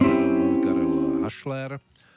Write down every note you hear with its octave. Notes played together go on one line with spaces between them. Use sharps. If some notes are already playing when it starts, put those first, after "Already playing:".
C4 C#4 E4 G4